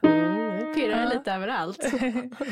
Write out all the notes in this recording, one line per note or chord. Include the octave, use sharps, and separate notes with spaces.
D#4